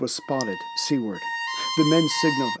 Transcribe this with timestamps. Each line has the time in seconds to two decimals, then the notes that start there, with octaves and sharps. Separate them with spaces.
0.19 A#5
1.15 A#5
1.47 C6
1.78 C6
2.11 A#5